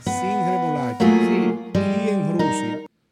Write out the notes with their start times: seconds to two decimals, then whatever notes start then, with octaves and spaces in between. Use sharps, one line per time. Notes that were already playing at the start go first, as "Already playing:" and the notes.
0.06 B3
1.00 F#3 A3 A#3 F4 G#4
1.74 G3 G#3
2.39 D#4 A#4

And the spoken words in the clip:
sin remolacha Sí. y en Rusia